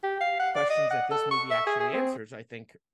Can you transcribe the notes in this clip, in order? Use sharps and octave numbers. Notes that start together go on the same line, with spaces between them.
G4
F5
F#5
D5
D#5
F#5
A4
C#6
E5
G#4
G#4
C4